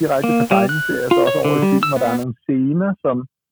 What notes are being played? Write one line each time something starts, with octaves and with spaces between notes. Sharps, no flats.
A#3
G3
F#6
F4
C#5
D3
G3
E6
B3